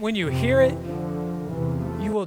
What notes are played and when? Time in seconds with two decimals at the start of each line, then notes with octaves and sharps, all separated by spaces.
0.20 F2 C3
0.52 E3
0.84 D3 F3
1.49 E2 C3 E3
1.82 F3 A3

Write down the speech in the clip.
when you hear it, you will